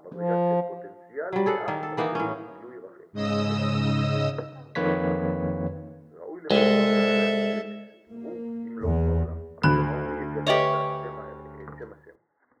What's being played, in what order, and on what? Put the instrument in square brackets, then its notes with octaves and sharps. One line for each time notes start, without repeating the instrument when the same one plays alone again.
[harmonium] F3
[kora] F#3 G3
G#4 A4 F#5
D#3 A#3
A4
E3 A#3 B3 D#4
A2 C#4
[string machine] G#2 C#3 D#5 D#6 E6
[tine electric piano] F2 D#3 A#3 B4 C#5 B6
[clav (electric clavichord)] C2 [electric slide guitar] G#3 [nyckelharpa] A4 E5
[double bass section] A#3
E2
[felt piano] D2 F#6 [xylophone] B5
[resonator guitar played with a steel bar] G4 C#5 [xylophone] B4 D#5 E5